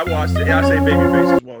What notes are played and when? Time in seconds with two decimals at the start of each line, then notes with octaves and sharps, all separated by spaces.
0.07 F2 F5
0.36 D#5
0.49 C#4
0.63 C#5
0.90 F3 F4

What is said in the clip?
I will. I say, I say Babyface as well.